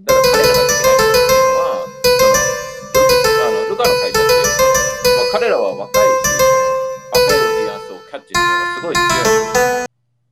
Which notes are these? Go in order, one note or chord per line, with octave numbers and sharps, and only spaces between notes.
C5
B4
A4
B4
B4
D5
C5
A4
B4
C5
B4
C5
D5
C5
B4
A4
B4
A4
B4
D5
C5
D5
B4
C5
D5
C5
B4
A4
F4
F4
E4
A3
B3